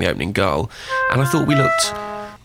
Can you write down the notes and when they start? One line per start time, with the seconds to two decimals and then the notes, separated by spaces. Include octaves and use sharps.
0.90 C5
1.20 F4
1.50 E5
1.84 G#3